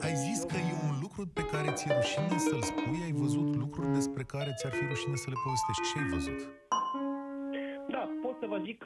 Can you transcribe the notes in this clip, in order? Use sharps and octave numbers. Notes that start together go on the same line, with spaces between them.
C#4 B4 F5
D3 E3 F#3 G3 B3
G#4
F#4
G5
D5
G4
G3
D#4
A#4
D#4
D#4
D3
C#3
E5
B4
F4
A4
C#7
C6
A5
D#6
F4
C#4
D5
G#4
C6
C#4
D#4